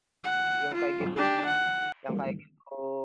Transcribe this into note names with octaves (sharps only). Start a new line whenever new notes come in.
F#5
F4
D4 G4
F#5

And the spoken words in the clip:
yang kayak gitu yang kayak gitu